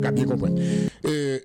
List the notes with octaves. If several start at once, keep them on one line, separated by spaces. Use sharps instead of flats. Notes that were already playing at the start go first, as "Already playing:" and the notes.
Already playing: C#3 G#3
C#4
F3
G#3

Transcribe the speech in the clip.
qui a bien comprendre. Euh,